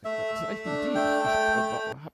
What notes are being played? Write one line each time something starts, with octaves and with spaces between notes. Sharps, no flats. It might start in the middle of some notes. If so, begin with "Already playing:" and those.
A3 E5
A3
D4
A3 G5
A3
A3